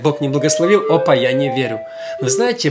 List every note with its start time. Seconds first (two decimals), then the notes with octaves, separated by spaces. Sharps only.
0.07 D5
0.36 D#5
0.63 D6
0.81 A4
0.94 C5
1.45 G5
1.63 E5
2.19 G4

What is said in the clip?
Бог не благословил, опа, я не верю. Вы знаете,